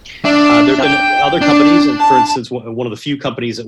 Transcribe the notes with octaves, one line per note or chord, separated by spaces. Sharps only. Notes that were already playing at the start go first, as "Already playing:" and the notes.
D4 E5
G5
D4
A5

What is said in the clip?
Uh, there have been other companies, and for instance, one of the few companies that